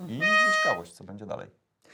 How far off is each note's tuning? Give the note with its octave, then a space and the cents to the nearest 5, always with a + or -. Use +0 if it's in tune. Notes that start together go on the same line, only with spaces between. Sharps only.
D#5 +10